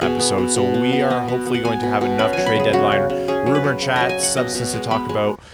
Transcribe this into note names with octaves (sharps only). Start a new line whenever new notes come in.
B2 G#4
B3
B2
B2
B3
B2
B3 D#5
B3
B3
F#5
B3 G#5
B2
B2
C#4 B5
F#3 G#5
B5
C#3 G#4
C#3 F#4
C#3
C#3
C#4 G#4
F#3
B4
F#3
C#3
F#3 D#5
G#5
C#3 F#5
B2 D#5
B2
G#3
B3 B5
G#3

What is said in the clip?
episode. So we are hopefully going to have enough trade deadline rumor chats, substance to talk about.